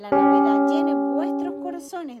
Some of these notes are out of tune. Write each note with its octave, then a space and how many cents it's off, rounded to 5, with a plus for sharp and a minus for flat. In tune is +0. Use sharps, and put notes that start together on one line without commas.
C#4 +20 G4 +0